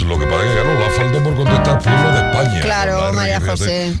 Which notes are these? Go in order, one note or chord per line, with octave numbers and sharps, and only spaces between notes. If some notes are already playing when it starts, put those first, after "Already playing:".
F#4 C5
D2 G3 D#4
A#2 G3 D#4 F#5